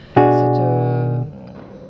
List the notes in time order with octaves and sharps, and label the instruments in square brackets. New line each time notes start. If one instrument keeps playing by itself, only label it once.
[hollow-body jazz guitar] B2 D4 F#4 G#4